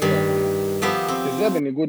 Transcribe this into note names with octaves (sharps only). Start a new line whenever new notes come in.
G2 D#3 G3
F3 B3 G4 E5
C4